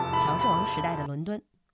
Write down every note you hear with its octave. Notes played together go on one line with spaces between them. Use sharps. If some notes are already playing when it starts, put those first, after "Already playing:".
Already playing: F1 E2 C3 F3 A5
B5
B5